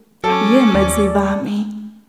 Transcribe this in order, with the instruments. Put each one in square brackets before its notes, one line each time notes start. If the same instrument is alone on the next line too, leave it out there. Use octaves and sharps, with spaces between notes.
[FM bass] F#3 [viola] C#4 D6 [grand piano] A4
[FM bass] D#2 [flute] D5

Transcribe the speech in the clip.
je medzi vami.